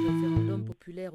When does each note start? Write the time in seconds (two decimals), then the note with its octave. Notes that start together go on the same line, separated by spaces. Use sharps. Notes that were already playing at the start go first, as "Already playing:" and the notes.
Already playing: A2 E4
0.08 E3
0.36 A2